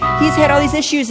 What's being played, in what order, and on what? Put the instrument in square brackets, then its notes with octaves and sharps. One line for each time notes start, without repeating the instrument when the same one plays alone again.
[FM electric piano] B1 G2 B5 [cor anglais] F#4 [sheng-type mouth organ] E5 [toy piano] D#6